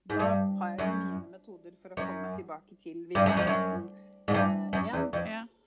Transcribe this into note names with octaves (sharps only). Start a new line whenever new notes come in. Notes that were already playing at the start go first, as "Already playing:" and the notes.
G#2
G2
F#2
F#2
G2
F#2
F2
F#2
G#2
G2
F#2
E2
F2